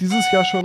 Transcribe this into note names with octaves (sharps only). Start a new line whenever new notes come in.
F#5